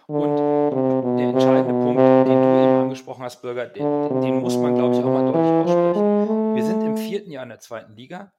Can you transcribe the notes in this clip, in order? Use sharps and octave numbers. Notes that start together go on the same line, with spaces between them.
D3
C3
B2
C3
B2
C3
C3
D3
C3
B2
C3
E3
F3
G#3
A3